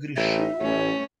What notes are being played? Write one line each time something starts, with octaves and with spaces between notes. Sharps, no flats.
A1 E5
A1 A3 C#4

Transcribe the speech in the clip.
грешил,